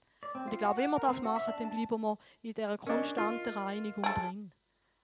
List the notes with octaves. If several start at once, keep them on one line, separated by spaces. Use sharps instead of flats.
D5
C4
F4
F#4
F#5
A#4
C4
F#4
E5
D4
A5
C#4 D4 A#4 D#5
F4
G#4 A4 D7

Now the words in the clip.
Und ich glaube, wenn wir das machen, dann bleiben wir in dieser konstanten Reinigung drin.